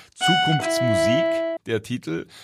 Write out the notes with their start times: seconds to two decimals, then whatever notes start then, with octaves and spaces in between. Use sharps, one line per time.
0.21 F#5
0.61 E4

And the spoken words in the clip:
Zukunftsmusik der Titel.